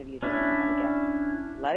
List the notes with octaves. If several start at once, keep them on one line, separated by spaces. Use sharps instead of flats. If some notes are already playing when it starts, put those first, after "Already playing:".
C#4 D4 E4